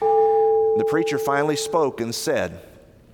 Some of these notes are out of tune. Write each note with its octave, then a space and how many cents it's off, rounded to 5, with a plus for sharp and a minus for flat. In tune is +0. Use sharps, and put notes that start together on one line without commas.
A4 +0 G#5 -45